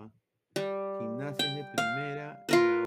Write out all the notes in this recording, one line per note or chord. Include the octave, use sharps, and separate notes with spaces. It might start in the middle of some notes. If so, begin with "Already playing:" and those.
G3
G5
F5
F4 A#4 B4